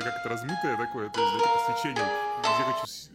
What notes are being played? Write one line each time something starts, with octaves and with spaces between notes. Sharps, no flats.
F5
G#5
A#4 B4
A#4 F5
G#4 D5
A4 E5 C6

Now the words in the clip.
а как это размытое такое, то есть, да, типа свечение, везде, короче,